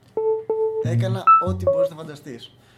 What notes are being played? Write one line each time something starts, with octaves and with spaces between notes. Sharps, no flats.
A4
A4
A#2
E6
F#2
C#5